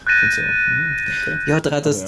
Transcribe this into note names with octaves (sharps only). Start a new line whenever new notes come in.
F#6 G6 A6 A#6 D#7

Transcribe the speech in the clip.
Ich finde so, hm, okay. Ja, oder auch, dass ja.